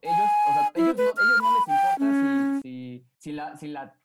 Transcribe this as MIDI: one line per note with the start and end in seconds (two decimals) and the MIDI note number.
0.07 0.67 80
0.77 0.91 64
0.98 1.10 71
1.17 1.42 89
1.42 1.63 83
1.68 1.97 79
1.99 2.57 61